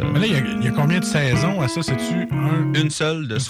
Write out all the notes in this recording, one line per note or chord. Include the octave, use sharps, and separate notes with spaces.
D3
G#3 A#3
D#3 G3 E4 G#4
E4
A#3 B3 E4 G#4
C#3 F3 D#4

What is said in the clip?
euh, Mais là, il y a- il y, a combien de saisons à ça? C'est-tu un? une seule de Une seule?